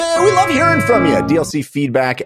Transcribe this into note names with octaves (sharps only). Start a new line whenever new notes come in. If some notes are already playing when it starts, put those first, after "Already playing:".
G#2 B2 E4 C#5 C6
G#2 C3 D#3
A#1 D#3 F#3 A3 C#4 D6